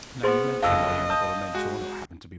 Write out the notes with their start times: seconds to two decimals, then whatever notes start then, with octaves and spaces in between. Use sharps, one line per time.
0.23 B3 G#4 C5 C6
0.63 F#1 F2 D#5 F5 E6
1.10 A5 D#6 G6
1.54 G#3 F#4